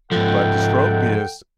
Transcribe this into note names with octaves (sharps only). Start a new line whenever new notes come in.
G#2 F3 A4 F#5 G5